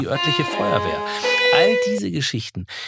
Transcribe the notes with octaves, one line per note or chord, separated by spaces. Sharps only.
F4
G#3
B4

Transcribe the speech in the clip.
die örtliche Feuerwehr. All diese Geschichten,